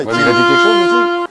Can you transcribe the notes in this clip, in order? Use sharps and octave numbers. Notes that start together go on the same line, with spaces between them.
F4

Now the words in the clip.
Et Ouais, qui, mais il a dit quelque chose aussi